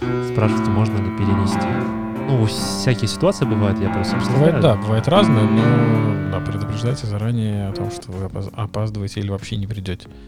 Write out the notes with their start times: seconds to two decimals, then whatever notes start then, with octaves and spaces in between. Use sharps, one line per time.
0.02 B2
0.44 A2
1.23 A2
1.29 G2
1.52 F2
1.68 B2
1.72 A2
2.15 C3
2.58 G2
3.44 A2
3.87 F2
4.08 G2
5.15 A2
5.36 C3
5.57 D3
7.72 F3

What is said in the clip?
спрашивайте, можно ли перенести. Ну, всякие ситуации бывают, я просто ну, Бывает, да, бывает да. разное, но да, предупреждайте заранее о том, что вы опаздываете или вообще не придете.